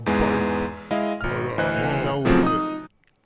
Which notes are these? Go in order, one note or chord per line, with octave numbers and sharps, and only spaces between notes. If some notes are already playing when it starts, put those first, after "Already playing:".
E2 G#2 E3 G#3 B3
G#3 E4 D#5 F5
G#1 F6
D2 E3 C5 D#5 F#6
A#2 C#3 F3 F#3 A3 C4
D#4 D#6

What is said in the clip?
bike. But uh, Any that well, will fit.